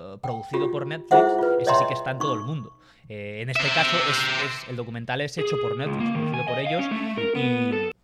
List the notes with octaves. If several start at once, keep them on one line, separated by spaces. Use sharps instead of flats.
G5
F4 G4
E4 F4 G#4 C5 E5 F#5
F4 B4
C#5 D#5 E5 G5 A#5 C6
D#4 C#6
C5 E5
G#4
C#2
A#3
D#3
G#5
D#5
F5
C#4
A3
A#4
B3
A4